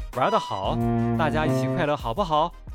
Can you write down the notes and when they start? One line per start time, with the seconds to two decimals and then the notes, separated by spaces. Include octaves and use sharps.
0.23 B5
0.70 A#2
1.44 C3